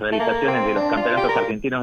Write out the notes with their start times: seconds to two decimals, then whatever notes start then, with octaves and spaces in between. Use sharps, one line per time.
0.12 A3
0.20 A#3
0.48 C4
0.76 D4
0.97 F4
1.17 G4
1.29 A#4